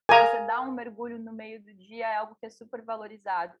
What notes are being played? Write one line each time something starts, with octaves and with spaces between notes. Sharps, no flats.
A#4 F5 G#5 A#5